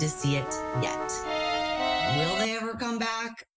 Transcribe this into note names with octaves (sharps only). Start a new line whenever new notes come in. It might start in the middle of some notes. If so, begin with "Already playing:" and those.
Already playing: F#4
A4
D#4
F#4
A4
D#4 D#5 F5
D#4
C4 E5 F#5
C4